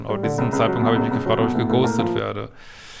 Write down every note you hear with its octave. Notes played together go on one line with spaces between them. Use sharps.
G3
D3
C#2
C#2
F#3
B2
C#2
C#2
F#3
B2
A2
A2
A#3
F3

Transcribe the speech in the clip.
Auf diesem Zeitpunkt habe ich mich gefragt, ob ich geghostet werde.